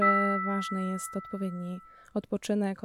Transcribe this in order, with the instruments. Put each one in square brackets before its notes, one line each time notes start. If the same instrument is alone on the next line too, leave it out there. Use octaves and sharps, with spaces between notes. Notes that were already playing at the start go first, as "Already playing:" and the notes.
[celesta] E6 B6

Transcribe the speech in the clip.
e, ważny jest odpowiedni odpoczynek,